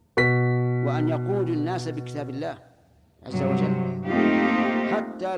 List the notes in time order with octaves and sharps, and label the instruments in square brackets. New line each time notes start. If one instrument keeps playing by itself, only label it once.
[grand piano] B2 B6
[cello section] G2 C3 F#3
A3 A#3 C4 D#4 F4 G4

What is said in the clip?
وأن يقودوا الناس بكتاب الله عز وجل. حتى